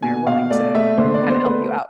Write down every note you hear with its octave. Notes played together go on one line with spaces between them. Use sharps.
B2 G#5
B2 F5
A3 D5
A3 E5
D3 C5
D5
B3
C5
A3 B4